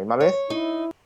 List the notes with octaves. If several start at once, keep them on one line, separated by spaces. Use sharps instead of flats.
C#5
D#4 E4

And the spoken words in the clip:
misma vez